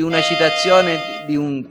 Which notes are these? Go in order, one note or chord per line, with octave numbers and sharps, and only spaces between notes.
D#5 F5